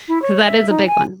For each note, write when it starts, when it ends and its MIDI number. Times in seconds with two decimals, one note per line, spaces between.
0.08 0.21 64
0.22 0.38 73
0.45 0.66 76
0.69 0.86 63
0.86 1.01 80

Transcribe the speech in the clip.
Cause that is a big one.